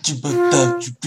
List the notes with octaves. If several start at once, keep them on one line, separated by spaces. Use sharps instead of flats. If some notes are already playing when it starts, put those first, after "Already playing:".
F4